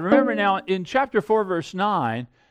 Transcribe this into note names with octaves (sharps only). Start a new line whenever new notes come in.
A#3 D4 C#5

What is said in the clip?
Remember now in chapter 4, verse 9,